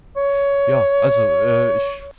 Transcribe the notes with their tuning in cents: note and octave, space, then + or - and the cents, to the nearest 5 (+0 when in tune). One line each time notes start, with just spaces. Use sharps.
C#5 +15